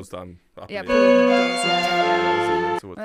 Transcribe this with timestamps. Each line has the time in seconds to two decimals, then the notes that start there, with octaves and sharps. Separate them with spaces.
0.88 B3 C#5
1.29 F5
1.64 F3
2.04 A4